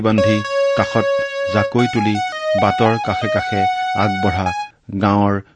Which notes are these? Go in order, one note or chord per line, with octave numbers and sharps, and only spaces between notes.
C#5
C#5
F#5
G#5
F#5
D#5
F#5
G#5
F#5
D#5
F#5
G#5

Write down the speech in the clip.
বান্ধি কাষত জাকৈ তুলি বাটৰ কাষে কাষে আগবঢ়া গাঁৱৰ